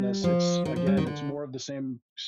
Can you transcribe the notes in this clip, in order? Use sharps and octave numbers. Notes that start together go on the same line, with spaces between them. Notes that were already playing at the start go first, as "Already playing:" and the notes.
Already playing: G3
F3
D#3
F3
G3
D#3
D3